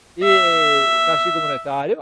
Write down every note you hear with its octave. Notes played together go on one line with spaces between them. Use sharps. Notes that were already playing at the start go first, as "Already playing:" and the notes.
E5